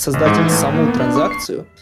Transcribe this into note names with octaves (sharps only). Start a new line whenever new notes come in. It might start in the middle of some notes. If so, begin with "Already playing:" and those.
A1
G#2
E3
A2
A#3
B3
D4
C#6
C7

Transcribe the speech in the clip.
создать саму транзакцию.